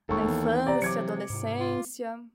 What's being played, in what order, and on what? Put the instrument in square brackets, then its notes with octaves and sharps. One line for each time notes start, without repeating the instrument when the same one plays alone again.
[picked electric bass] E1 G#3 A3 [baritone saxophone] D#2 [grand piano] A4 C#6
[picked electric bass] E3 B3
[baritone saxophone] C3 [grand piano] D5 A#5
[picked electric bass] E3 F#3 [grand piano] D6 G#6 C#7
[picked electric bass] G#2 C3
[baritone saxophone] F4